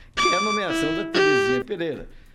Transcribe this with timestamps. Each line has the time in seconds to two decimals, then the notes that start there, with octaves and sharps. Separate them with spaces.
0.17 D6
0.69 E4
1.14 G4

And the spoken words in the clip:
que é a nomeação da Terezinha Pereira,